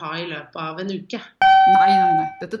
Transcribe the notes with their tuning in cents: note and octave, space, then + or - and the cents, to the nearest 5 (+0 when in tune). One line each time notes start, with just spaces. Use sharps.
G5 -35